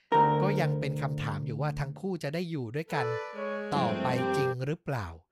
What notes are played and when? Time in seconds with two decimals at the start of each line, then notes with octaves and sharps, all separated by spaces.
0.12 D2 A#4
2.88 A4 B4 D5
3.34 G#3 G#4 C#5
3.72 G2 F3 A3 C4
4.16 G4 A#4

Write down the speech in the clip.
ก็ยังเป็นคำถามอยู่ว่าทั้งคู่จะได้อยู่ด้วยกันต่อไปจริงหรือเปล่า